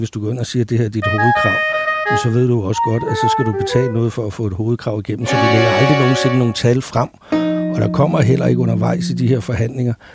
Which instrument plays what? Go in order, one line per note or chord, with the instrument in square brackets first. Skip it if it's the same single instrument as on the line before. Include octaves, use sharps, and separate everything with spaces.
[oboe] D#5
G#5
D#5
D#5
D#5
G#4
[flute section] A#5
A4
G4
B4
[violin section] C#4 F#4 C#5 D5
[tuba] F3 [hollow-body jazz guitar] D#4